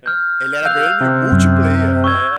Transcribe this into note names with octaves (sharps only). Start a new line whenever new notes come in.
F6 G6
F5 E6 F#6 G6
C3
F#2
C#6 E6 G#6